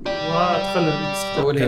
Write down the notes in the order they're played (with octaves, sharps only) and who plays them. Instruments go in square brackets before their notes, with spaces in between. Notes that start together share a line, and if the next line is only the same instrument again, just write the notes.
[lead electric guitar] G4 D5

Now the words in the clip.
وتقلل من استخدام اول هي.